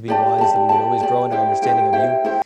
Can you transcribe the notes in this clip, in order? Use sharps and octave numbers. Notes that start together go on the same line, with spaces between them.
G4 D5 A5
G4 D5 A5
G4 D5 A5
G4 D5 A5
E4 G4 C5 G5
E4 G4 C5 G5
E4 G4 C5 G5
E4 G4 C5 G5